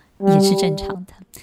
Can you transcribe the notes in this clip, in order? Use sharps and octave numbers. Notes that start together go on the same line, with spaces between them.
G3